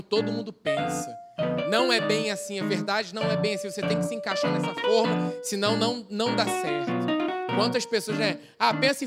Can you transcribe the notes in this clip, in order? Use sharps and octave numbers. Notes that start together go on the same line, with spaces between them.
A#2 G#3 D4
D#5
F2 D3 F3 B3 F5
F2 D3 F3 B3 D#5
D5
F4
D#3 G#3 D#4 D5
D#3 G#3 D#4
F#2 D3 F3 D5
F#2 D3 F3 D5
D5
D3 F3 B3 D4 B4
A#4
A#4
B4
D3 F3 B3 D4 B4
A#2 G#3 D4
A#2 G#3 D4 A#4
F#4
F4
B2 F#3 B3 F4
D#4
F4
F#4
B2 F#3 B3 A#4
D#3 A#3 D4
D#3 A#3 D4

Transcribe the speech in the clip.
todo mundo pensa. Não é bem assim, a verdade não é bem assim. Você tem que se encaixar nessa forma, senão não, não dá certo. Quantas pessoas, né? Ah, pense